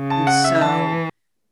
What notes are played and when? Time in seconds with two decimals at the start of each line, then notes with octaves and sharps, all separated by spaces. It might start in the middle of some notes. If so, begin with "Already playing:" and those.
Already playing: C#3
0.10 A5
0.27 F#5
0.44 E5
0.61 E3 A5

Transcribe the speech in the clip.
And so,